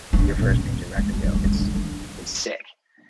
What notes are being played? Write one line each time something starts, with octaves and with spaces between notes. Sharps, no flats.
E3
D3
B2
C#3
G#3
F#3
F#3
G#3
G#3
D3
E3
D3